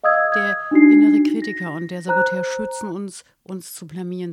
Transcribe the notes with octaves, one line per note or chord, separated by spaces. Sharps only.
D#5 F5 D#6 E6 G#6
G#6
D4 D#4 F#4 C7
A#6
C5 A#5 F#6